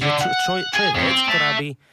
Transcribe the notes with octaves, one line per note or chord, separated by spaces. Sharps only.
D3
F#5
G#4 G#5
F2
C4
E5 A5